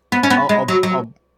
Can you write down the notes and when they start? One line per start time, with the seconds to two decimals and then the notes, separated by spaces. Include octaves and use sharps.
0.12 B3
0.23 C#4
0.30 B3
0.49 G#3
0.68 F#3
0.83 F#3